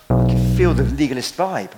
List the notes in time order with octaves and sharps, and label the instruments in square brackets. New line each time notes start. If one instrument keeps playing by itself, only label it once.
[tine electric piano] B1